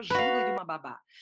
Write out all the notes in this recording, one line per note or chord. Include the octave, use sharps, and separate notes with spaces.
F#4 B4 F5